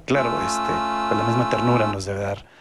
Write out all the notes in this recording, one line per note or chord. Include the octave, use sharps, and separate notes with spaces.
A3 C#4 F4 E6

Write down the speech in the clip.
claro, este, pues la misma ternura nos debe dar